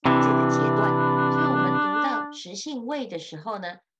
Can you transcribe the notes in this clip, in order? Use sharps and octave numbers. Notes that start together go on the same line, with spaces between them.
C3 E3 D4